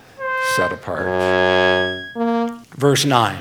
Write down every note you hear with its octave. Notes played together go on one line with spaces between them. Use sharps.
C5
F#2 G#6
A#3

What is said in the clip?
set apart. Verse 9.